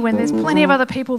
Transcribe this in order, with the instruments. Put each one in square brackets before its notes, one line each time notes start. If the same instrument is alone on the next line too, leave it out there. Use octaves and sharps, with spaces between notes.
[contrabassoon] G#2
D3
A2
D#3
F#3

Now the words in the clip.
when there's plenty of other people